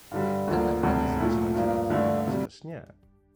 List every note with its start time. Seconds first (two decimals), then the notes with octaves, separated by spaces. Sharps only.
0.11 G2 D3 G3
0.47 D2 D3 F3 A#3
0.83 E1 D2 C3
1.19 A#2 A3 E4
1.54 G2 F3 A#3
1.90 G2 D3 A3 E4
2.28 C3 G3